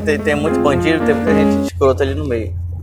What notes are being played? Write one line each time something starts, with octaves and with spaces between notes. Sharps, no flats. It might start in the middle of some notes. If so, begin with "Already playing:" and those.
Already playing: G#3
A3
C4 F4 G#4
F3
A#3 D4
G#3 C#4